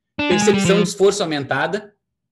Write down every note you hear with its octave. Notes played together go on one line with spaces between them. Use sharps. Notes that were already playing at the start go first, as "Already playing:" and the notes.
D4
G#3
G#3
G3
F3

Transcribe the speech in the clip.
Percepção de esforço aumentada,